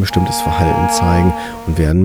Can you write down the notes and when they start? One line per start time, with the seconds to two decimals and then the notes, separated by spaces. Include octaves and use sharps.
0.11 A#3 G#5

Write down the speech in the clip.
bestimmtes Verhalten zeigen und werden